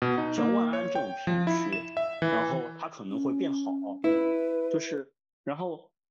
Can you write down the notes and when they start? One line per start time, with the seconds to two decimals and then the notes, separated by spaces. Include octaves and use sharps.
0.02 B2
0.18 D#4
0.38 A#3
0.73 C#5
0.95 G5
1.27 F3
1.47 E4
1.73 E7
1.97 E5
2.22 E3
3.10 C#4
4.04 E4 B4